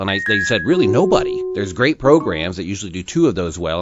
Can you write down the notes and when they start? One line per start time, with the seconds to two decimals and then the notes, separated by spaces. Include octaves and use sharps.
0.09 A#6
0.26 G#6
0.73 F#4
2.05 D#4
2.20 C#6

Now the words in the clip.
And I, they said, really nobody. There's great programs that usually do two of those well.